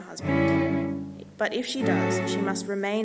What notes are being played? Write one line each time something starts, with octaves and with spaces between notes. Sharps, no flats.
F#2 D3 G3 C#4 E4
A2 F#3 C#4 F#4 A4